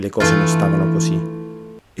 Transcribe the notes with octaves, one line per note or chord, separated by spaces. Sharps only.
E3 A3 D4 F4